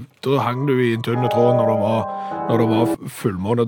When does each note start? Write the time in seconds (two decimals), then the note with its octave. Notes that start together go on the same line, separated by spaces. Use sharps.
0.32 B5 C#6 D6
1.13 G3 G#4 D#5 F#5
1.39 G3
1.90 C5
2.31 E3 G#4 E5 F#5
2.72 G2 C#3 D5 A5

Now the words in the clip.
da hang du i en tynn tråd når det var, når det var fullmåne.